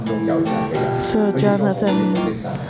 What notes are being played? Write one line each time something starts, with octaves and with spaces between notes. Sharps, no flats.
E3
A3 A#3 C4 G4
B2 F3 G3 G4
E3 D4 B4 A#5
D#3 A#3 F4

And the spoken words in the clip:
So Jonathan